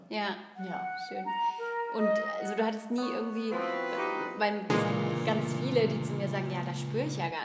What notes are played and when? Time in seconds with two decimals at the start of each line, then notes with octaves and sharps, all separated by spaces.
0.56 F#5
1.25 A#5
1.58 A#4
1.97 D#5
2.39 F#5
2.98 B3 C#5
3.52 F3 C4 E4 F#4 B4
3.97 D#4 G4
4.70 C#2 A#2 D3 E3 G#3 A#3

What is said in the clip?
Ja, ja, schön. Und also du hattest nie irgendwie, weil es gibt ganz viele, die zu mir sagen, ja, da spüre ich ja gar